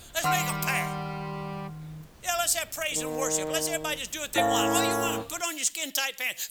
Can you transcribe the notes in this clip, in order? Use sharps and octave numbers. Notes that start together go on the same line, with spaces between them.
D#3 G3 F#5 C6 F6
D#3
A2 C#4 E4 A#4 F5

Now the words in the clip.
Let's make them pay. Yeah, let's have praise and worship. Let's everybody just do what they want. All you women, put on your skin tight pants.